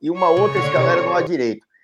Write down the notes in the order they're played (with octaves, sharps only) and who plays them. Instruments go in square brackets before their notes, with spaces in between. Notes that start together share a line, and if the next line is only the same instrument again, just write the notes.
[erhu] C#5
[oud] C#3
D3
C3